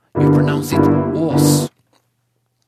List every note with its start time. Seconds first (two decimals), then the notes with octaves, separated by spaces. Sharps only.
0.15 G1 G2 D3 A#3 E4
0.72 G1 G2 D3 A#3 E4
1.30 G1 G2 D3 A#3 E4